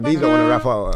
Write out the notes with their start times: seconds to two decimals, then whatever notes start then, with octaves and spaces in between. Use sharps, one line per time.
0.04 D4
0.14 F3
0.23 D#4